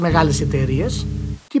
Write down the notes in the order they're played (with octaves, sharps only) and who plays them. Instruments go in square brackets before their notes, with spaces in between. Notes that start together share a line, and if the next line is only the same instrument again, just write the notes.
[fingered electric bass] C2 G2 D3 G#3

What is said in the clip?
μεγάλες εταιρείες τι